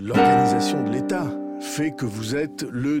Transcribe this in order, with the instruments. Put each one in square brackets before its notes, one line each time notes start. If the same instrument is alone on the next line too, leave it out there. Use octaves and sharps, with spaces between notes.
[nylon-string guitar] G3 C4 D4 A#4 D#5 F#5